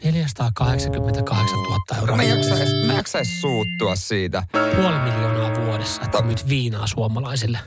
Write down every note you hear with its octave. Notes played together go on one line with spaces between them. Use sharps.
E1 C#2 C#3
F#2 G3 C6
A2 C#3 D4 G4 E5
F3
A2 D#4 C#5 E6 F6